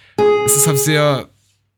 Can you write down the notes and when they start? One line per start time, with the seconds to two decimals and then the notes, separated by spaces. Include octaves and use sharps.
0.18 G#4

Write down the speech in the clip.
es ist halt sehr,